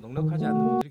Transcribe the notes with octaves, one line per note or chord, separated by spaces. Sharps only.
D#3
A3 F#4
A#3